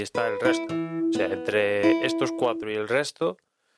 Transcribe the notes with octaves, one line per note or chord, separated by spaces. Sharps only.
B4
E4
E3
B3
E4